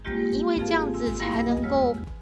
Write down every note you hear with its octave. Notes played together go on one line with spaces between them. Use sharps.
G3 G#3 A#3 C4 F4 G4
C4 F4 G#4 A4 F5 A5
G#5 C6 E6
G2 G3 A#3 E4 F5
D#5
D2 G#3 C#5 E6 F6